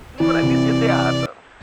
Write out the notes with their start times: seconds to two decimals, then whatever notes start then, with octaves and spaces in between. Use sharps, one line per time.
0.20 E3 D5
0.43 C3